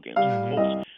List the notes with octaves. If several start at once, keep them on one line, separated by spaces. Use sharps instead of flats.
G3 F5
C2 D#5